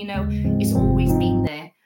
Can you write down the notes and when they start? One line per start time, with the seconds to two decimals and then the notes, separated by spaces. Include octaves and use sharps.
0.14 D#2 C#3 G#3
0.44 G#2 F3 G#3 C4
0.75 G1 F2 C3 F3 C4
1.06 G#2 F3 C4 D#4